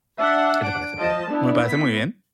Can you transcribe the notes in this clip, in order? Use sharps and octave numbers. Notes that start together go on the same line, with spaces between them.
D4 E5 F#5
D7
F3 D#5 A5
B3 D4 E4
B6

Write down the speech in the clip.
¿Qué te parece, Pedro? Me parece muy bien.